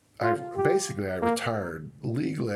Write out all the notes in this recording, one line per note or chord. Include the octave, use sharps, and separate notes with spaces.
F4
G4
A#3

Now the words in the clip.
I basically I retired legally.